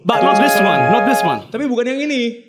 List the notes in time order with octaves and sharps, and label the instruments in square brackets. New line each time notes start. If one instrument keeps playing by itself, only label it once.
[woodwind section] G#4 C#5 D#5 F5 G#5